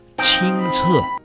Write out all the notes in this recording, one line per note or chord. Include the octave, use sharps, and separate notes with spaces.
F3 C4 D#4 G5
B5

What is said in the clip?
清澈